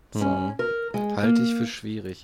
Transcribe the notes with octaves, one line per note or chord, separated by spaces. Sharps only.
C#4
A#4
G#3
A#3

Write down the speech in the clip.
So. Mhm. Halte ich für schwierig.